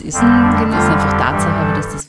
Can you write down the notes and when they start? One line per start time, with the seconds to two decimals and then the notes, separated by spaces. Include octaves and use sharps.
0.13 F2 D3 G3 C4
0.43 D4
0.72 F2 D3 G3 F4
1.01 G4
1.30 G2 E3 G3 G4
1.58 A4